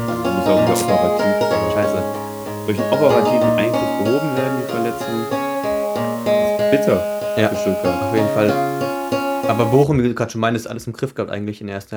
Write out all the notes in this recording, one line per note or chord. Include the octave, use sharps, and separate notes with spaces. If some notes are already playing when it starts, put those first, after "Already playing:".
Already playing: A#2
F4
C#4 F4
D#4
A#2
F4
G#3 G#4
G#3 A#4
A#4
G#2 C#5
C#4
G#2
G#2
G#3 C#5
A#4
A#2 G#4
D#4
A#2
C#4
C#4
C#3
C#3 F4
C#3 G#4
C#4 C#5
G#3
A#2
G#3
G#3
G#3
G#3
G#3
C#4 F4
C#3 D#4
C#3 F4
C#4
C#4
C#4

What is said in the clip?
Ja, muss auch wieder operativ. Äh, Scheiße. Durch einen operativen Eingriff behoben werden, die Verletzung. Ist bitter ja, für Stuttgart. Auf jeden Fall. Aber Bochum, wie du gerade schon meintest, alles im Griff gehabt eigentlich in der ersten